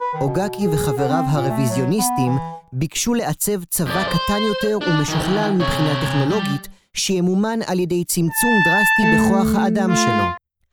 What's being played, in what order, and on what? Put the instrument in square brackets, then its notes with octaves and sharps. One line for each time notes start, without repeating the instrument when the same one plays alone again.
[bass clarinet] B4
D#3
B2
B2
G#4
D3
C4
A#2
A3
F#3
B3
E3
[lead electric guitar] F2 D5
C5
D4
D#3 E3
C3 C#5
G3
[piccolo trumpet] A5
[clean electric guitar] A3
[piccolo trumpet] F4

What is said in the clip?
אוגקי וחבריו הרוויזיוניסטים ביקשו לעצב צבא קטן יותר ומשוכלל מבחינה טכנולוגית, שימומן על ידי צמצום דרסטי בכוח האדם שלו.